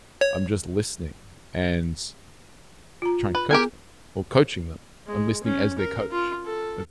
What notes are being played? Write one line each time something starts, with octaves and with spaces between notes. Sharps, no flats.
C#5
F4 A#5
B4
B3 G4 G#4 A#4 G#5
G#3
C#4
A#4
F4
A4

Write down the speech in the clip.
I'm just listening and trying to coach them or coaching them. I'm listening as their coach. If